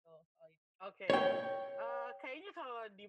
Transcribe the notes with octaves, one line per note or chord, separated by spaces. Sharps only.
C#5 G5